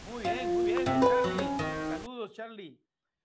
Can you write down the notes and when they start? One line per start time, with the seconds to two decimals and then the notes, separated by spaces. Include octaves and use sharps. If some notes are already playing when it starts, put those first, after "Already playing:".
0.25 F4
0.86 C3
1.02 B4
1.24 F#3
1.38 C#4
1.59 D#3